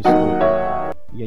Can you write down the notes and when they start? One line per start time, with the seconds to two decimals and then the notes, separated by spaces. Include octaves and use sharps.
0.04 D#2 D#3 F#3 D#5 F#5
0.41 C#5 E5